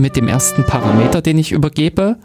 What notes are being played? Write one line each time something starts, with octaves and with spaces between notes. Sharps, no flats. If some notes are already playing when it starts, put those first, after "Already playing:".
F#3 D5
A2 D3 F3 G3 G#3 C4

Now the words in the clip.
mit dem ersten Parameter, den ich übergebe.